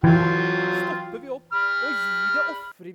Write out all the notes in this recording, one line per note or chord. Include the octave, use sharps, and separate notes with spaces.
E3 F#3 F4 G5
B5 F6